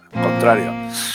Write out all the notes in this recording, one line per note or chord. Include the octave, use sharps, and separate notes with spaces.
A#2 F3 A#3 C4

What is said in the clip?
contrario.